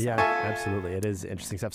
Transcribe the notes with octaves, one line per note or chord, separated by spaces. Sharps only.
F4 A4 E5 G#5 A5 C#6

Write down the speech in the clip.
Yeah, absolutely. It is interesting stuff.